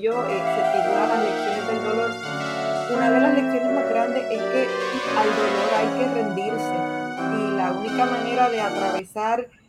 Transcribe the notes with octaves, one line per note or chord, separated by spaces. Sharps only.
E3 A3 C#4 E4 G4 E5
F5
F#5
G5
F3 A#3 D#4 F#5
A2 F3 A#3 D4 F#4 F5
F5
D3 F#3 A3 C#4 F#4 F#5
E5
E5
E3 A3 C4
G3 A#3 C#4 F#4
F#3 A#3 D4 G4 D5
B4
C5
C#5
D5
B2 F#3 A#3 C#4 F#4 D#5
F5
E5
F5
G5
E3 G#3 C#4 E4 F#5
D#3 F#3 B3
E3 G3 C4 G5
E3 G#3 C4 F#5
D#3 G3 A#3 D4 F4 F#5
G5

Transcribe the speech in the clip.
yo eh, se titula Las lecciones del dolor. Una de las lecciones más grandes es que al dolor hay que rendirse y la única manera de atravesar